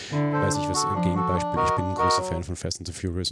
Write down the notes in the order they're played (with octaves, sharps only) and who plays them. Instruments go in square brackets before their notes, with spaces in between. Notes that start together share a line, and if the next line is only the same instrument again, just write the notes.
[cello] D3 [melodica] E4
[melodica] A4 C5
D4
F#4 A4
[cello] F3 [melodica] D4
[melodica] F#4 A4
D4
F#4 A#4 D#5
D4
F#4 A#4 D#5
F#3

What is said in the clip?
Weiß ich was, ein Gegenbeispiel, ich bin ein großer Fan von Fast and the Furious